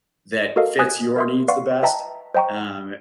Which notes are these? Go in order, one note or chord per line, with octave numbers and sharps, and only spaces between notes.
F#4 A4 A#4 D#5 F5
G#5 D#6 F#6 G#6
A#4 E5 C6
B4 D5 F5 F#5 C6 C#6
B4 D#5 E5 G5 A5 A#5
C5 D#5 G5 A#5 C#6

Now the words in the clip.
that fits your needs the best. Um,